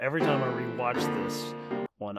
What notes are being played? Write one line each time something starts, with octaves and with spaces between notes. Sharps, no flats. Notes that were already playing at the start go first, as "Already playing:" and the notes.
E3 A3 C4 E4 G4
F2 D3 F3 A#3 F4
C3 G3 A#3